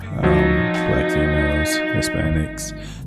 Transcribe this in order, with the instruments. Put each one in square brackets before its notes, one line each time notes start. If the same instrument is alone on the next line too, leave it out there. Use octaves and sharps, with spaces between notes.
[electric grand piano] F3 F#3 [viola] D#4